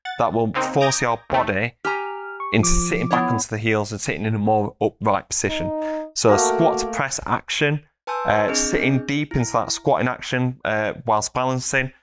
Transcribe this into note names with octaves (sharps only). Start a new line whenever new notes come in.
F#5 A6
C#3 A#3 C4 D#4
A#5 D6 D#6 G6 G#6 A#6
D#2 A3
G4 G#5 A#5 F6
C#6
F3 D6
B3 E4 C#5
D#4
A3 A#3 F#4 A#4
F#4
B4 G#5 A5 C6 E6 G6
C4 D4 G#4 D#5 G6
E4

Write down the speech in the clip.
that will force your body into sitting back onto the heels and sitting in a more upright position. So squat to press action, uh, sitting deep into that squatting action uh, whilst balancing.